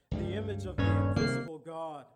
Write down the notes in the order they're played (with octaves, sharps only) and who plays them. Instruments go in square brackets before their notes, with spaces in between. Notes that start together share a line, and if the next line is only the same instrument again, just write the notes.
[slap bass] C#2 G2 G3
[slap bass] D#1 [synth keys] G2 C#4 C#5
[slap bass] C3 D#3 G3 [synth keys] A#3 C7